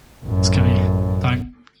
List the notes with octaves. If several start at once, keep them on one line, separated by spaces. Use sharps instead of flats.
A1 F#2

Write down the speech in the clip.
ska vi ta en,